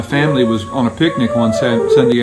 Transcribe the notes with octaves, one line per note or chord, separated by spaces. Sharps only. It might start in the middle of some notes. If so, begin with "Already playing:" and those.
E4
A#4
C#5
C#5
C#5
D5
E5
E5
D5
C#5
A#4
G4
A4
A#4